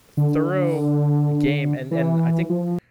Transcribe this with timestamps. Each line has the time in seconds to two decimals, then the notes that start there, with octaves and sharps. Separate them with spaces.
0.17 D3
1.91 E3
2.49 F3